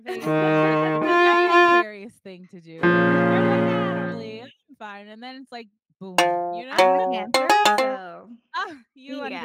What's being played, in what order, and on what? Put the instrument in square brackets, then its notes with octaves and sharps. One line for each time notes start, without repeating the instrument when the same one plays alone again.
[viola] D#3
F4
F4
[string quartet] A#2 C#3 [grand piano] F3
[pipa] F3
F#3
C4
G#4
G#3
C4